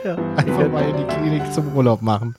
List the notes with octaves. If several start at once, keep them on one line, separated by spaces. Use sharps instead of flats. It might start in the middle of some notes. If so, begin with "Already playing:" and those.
Already playing: C5
G2 E3 B3
E2 B2 F#3 C4 B4
D2 C3 F#3 C5
D5
D2 D3 G3 E5
D3 G3 F#5